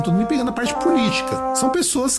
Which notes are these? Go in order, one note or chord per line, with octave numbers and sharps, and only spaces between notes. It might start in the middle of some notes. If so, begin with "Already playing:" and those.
Already playing: A#3
D4
C4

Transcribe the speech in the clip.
tô nem pegando a parte política. São pessoas